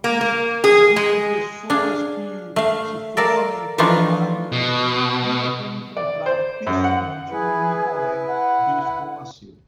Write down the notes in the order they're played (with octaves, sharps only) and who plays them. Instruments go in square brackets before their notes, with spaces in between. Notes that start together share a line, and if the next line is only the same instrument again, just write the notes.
[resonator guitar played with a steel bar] A#3
A#3
G#4
G#3
[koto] D4 G#4 F5
A3 F5
A4 A#4 D5 F5
E3 F3 A3 D4 D#4 F4
[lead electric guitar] B2
[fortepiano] D5
C5
F#2
F#5
[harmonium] E4 B4 [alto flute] G#4
[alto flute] F#5